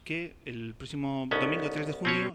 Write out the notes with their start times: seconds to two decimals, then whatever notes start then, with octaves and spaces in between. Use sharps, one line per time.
1.31 C2 B3 C#4 D#4 A4 C#5
2.05 B2 C4 C#4 C#5